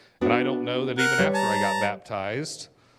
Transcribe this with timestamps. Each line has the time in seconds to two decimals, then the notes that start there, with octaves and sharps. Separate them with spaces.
0.21 B3 D4 F#4
0.98 A#4 F#5
1.19 G3 B4 C#5
1.34 A5 A#5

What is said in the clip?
And I don't know that even after I got baptized,